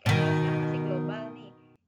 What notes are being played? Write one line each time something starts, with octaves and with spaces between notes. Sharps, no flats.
B2 D#3